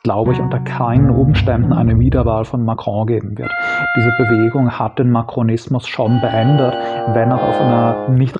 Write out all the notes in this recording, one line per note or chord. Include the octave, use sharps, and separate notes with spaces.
C3 F#3
G#1 D2 A#2
C2 G2 B2
E3 F#3 D4
F1 C#2
F5
C#4 G5 F#6
A#2
G#2 F4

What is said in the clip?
glaube ich, unter keinen Umständen eine Wiederwahl von Macron geben wird. Diese Bewegung hat den Macronismus schon beendet, wenn auch auf eine nicht